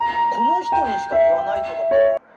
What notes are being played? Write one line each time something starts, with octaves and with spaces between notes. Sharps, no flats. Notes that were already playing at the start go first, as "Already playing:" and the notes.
Already playing: A#5
G5
E5
C#5